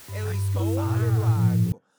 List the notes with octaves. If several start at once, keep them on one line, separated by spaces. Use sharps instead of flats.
G2
G2
E4
A#2
A2
F3